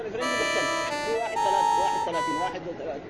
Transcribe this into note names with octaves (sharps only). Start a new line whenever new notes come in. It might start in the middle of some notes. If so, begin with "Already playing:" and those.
E4 D5 D#5
D4
E5
A4 G#5 A#5
B4